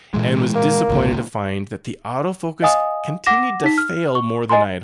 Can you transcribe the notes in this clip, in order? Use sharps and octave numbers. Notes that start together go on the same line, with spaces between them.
A#2 E3 G#3
A#3
G#1 C#2 A#2
D#5 F5 G#5 D#6
F#5 D6 A#6 E7
D#4 B6
F6
C#6
D#5 G#5 A#5 C6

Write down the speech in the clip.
and was disappointed to find that the autofocus continued to fail more than I had